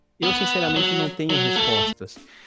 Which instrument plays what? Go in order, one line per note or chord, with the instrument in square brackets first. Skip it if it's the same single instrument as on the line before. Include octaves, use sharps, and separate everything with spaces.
[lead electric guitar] B3
F#3
F#3
A3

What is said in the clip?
Eu sinceramente não tenho respostas